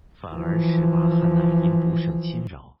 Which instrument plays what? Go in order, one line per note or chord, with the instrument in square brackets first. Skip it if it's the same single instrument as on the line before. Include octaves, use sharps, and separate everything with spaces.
[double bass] E3 F3